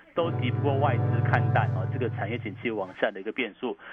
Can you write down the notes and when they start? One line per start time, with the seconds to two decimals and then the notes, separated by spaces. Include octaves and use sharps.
0.17 G#2 B2 D3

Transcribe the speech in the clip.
都敌不过外资看淡，哦，这个产业景气往下的一个变数。